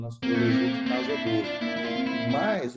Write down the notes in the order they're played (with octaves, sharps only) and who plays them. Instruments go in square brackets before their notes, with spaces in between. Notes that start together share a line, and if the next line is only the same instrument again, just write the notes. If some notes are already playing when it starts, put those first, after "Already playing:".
[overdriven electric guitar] A#3 [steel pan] C4
[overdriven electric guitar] A3 [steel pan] A#3
[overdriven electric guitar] A#3 [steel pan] C4
[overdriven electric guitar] C4
D4
E4
F4
D4
[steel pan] A#3 [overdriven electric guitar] E4
[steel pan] A#3 [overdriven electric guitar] E4
[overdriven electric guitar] F4
[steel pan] C4
[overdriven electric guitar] E4
[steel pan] A#3
[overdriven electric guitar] E4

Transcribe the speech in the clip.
na astrologia de casa 12. Mas